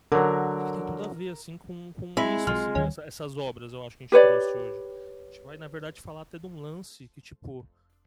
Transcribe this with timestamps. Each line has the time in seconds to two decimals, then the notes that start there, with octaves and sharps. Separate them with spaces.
0.12 D3 F#3 A#4
2.17 G#3 C4 E4 B5
2.47 B1 F4
2.75 D#2 D#3 G3 C#4
4.12 G4 B4 C#5 D5